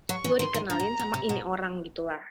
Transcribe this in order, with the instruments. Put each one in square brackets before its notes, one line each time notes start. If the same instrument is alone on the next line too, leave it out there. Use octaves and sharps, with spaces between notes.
[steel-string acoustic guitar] F#3 [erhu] C#6
[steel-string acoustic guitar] E3
[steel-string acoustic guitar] D#3 [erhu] C6
[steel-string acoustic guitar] D#3
[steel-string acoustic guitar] D3 [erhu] A#5
[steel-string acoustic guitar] B2
B2
C3
B2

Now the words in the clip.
gue dikenalin sama ini orang gitulah